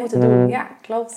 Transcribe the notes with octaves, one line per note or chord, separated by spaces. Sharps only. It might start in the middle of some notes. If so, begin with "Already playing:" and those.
B2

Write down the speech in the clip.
moet het doen. Ja, klopt.